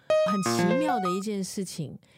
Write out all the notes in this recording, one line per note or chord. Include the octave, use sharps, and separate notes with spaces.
D#5
D#6
A#2
F3
C5
F#5
D#6